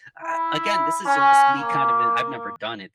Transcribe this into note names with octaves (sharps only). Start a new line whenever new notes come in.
E4
C#4
A#3